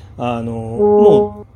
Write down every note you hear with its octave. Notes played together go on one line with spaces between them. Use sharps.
G#3 G#4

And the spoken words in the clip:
あのもう